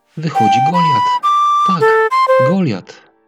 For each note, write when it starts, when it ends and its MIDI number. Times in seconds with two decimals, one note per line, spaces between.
0.35 0.70 79
0.74 1.17 83
1.23 1.75 86
1.81 2.07 69
2.11 2.28 84
2.28 2.47 72